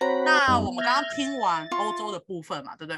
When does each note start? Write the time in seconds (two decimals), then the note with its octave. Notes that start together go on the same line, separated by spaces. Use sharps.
0.01 C4 F#4 C5 C#5 A#5 B5
0.48 F#2 G3 B3 D#4
0.78 E5 F6 G6 G#6 A#6
1.15 A6
1.71 F4 C#6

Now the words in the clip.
那我们刚刚听完欧洲的部分嘛，对不对？